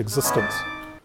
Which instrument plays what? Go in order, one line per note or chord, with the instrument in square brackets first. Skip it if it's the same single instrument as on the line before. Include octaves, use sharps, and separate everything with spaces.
[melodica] G#3
[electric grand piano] G#1 D#5 A5 [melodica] B3 C#4 E4
[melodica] D6 [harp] A6
[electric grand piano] D#4